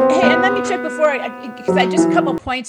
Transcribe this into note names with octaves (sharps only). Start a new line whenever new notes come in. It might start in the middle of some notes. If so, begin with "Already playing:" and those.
Already playing: B3 C4
B3
F#3
E3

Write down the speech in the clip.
Hey, and let me check before, because I, I, just a couple points.